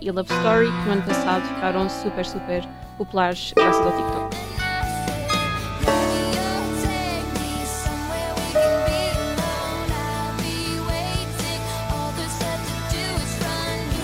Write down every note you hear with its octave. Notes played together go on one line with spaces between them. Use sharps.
B2 F3 B4 C6 F#6 D#7
C4 C#4 E4 D5
E4 G4 A4 D#5
F#5
D#6 G#6 C7
A3 D#4 F4 C#5
D#5 E5